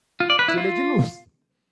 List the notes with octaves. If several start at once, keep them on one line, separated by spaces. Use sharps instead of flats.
F4
D5
B4
E4
F4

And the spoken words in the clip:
se ele é de luz